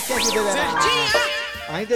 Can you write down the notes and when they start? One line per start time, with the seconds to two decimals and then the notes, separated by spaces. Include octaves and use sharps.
0.09 C#4 E4 A#4
0.77 C6 D6 G6
1.14 D5 C6
1.61 F5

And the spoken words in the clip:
quem viverá. Ainda